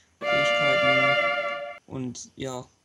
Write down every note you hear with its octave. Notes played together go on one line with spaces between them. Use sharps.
D5 F5